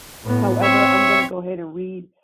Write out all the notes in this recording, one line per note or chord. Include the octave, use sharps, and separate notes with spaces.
A2 B3
C4 C#5 E5